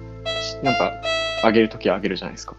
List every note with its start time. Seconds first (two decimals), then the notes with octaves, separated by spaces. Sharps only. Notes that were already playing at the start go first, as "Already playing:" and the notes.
0.26 E5
0.65 F5
1.04 E5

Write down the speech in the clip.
しなんか上げるときは上げるじゃないですか。